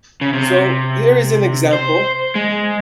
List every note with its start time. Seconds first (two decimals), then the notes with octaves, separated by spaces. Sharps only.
0.21 C#3
0.33 C3
1.73 C5
2.35 G#3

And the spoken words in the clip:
So here is an example